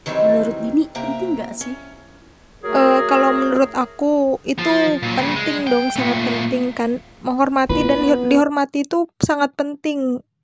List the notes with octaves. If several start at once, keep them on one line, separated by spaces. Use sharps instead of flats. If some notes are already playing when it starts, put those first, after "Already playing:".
D#3 E3 F#3 G3 C4 D#4
C3 A#3 E5 G5 A#5
C#4
F#3 A3 G#4 A#4
F3
A#2 F#3
G2 C#3
G#3
G5
A#2 A3
A#2 C4 E4 B4
B3